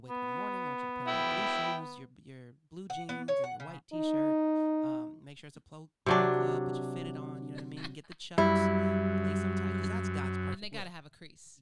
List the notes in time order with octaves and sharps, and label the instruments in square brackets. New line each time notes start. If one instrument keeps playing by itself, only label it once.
[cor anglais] B3
[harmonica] E4 G5
[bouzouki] F#5
B3
C#5
F#5
C#3
[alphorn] D#4
[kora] C3 F#3 D4
[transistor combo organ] F#2 [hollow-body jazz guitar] G3 [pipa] E4